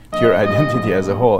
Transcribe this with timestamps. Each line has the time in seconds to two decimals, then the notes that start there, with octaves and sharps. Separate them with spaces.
0.12 A#1 D#5
0.43 A#2 G3 D#5
0.74 A#1
1.03 A#2 G3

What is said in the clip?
to your identity as a whole.